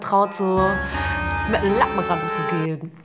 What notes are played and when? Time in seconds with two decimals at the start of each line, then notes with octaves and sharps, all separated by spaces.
0.23 F3
0.57 C#2 F#3 C#4
0.94 F2 D4 D#4 G#5
1.69 F#2 G3 A4 G5
2.27 G#3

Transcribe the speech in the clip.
traut, so mit Lappen ranzugehen.